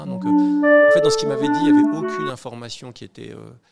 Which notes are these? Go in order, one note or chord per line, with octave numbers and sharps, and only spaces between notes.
F#3
D4
D4
D5
A4
A4
A3
D4
D4
A3
F#4